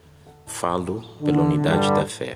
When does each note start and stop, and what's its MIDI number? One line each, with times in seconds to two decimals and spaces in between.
1.22 1.64 50
1.68 2.00 43
1.68 2.00 50
1.68 2.00 55